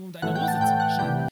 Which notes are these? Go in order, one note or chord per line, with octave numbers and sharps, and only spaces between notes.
A2 E3 A3 F#5
G5
A5
A2 E3 A3 G5
F#5
C3 E3 G3 G5